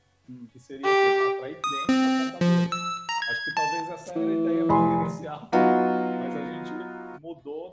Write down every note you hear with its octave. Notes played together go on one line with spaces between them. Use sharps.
G4
D#6
C4
F3
E6
A#5
G#6
A5
E3 A3
F1 G#5 B5 C6
F#3 B3 D#4 F4 F#4